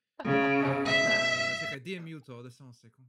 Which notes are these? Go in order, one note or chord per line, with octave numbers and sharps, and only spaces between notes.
C#3
E5